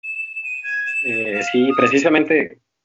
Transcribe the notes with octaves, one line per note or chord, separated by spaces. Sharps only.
E7
D#7
G#6
E7
F5
D#6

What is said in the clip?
Eh, sí, precisamente